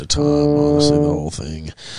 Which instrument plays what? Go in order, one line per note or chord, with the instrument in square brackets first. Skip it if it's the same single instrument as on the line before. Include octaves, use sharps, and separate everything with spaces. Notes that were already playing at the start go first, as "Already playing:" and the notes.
[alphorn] D3